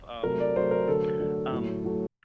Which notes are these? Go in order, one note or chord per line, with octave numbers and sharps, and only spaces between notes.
C3 F#3 A3 A#4
D5
C3 F#3 A3 C5
A#4
D3 F#3 A3 A4
D3 F#3 A3
A2 F#3 A3
A2 F#3 A3